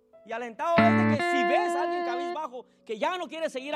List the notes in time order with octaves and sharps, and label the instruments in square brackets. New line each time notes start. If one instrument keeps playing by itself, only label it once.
[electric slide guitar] A2 A3 D4
F4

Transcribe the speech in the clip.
Y alentado es de que si ves a alguien cabizbajo que ya no quiere seguir